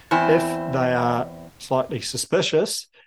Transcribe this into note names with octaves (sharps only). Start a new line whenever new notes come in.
E2 C4 E4 G#5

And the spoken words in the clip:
If they are slightly suspicious